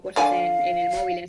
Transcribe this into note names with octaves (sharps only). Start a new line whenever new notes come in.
D3 D5 F5 G#5